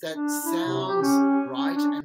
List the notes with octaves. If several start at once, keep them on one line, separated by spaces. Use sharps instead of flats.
D4
E4
C3
G4
C#4
C#4
D4